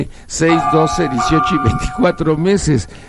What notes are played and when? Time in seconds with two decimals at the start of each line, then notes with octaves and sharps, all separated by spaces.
0.49 F5 F#5 G#5 D6
1.17 F#5 C#6 D6 F6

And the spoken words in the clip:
6, 12, 18 y 24 meses.